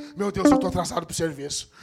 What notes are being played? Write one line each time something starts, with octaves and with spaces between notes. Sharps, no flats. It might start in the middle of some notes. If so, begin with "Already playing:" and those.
Already playing: D4
D4
C4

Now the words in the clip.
Meu Deus, eu estou atrasado para o serviço.